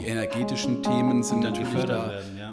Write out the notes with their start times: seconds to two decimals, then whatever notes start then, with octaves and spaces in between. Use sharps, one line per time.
0.19 C#5
0.41 G#3
0.64 C#4
0.85 G#3
1.08 G#4
1.30 G#3
1.52 F4
1.75 F#3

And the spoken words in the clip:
Die energetischen Themen sind natürlich da werden, ja.